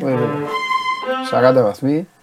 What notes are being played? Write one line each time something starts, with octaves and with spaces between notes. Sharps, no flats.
D3
C6
C4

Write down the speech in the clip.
Ε, βέβαια. 40 βαθμοί.